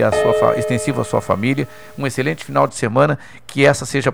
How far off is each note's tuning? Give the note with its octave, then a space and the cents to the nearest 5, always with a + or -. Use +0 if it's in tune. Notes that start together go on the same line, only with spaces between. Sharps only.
A4 -40 D#5 -15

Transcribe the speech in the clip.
à sua extensiva à sua família, um excelente final de semana, que essa seja a